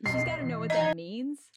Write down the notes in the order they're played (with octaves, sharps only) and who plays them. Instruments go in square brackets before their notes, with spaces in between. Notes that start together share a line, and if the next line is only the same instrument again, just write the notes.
[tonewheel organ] B2 D#5 [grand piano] C7
[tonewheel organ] E3
[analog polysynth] D#4 G#6 [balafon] D#5